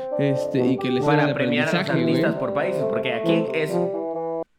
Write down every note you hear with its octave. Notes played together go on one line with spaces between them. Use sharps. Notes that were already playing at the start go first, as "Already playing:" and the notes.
Already playing: C4
D4
F2
G2 B2
G4
D3 D4
D4
D3
A3
C3 E3
C3
G3
C3
A3
A3
C3 E3
C3
F3 G3
E3
E3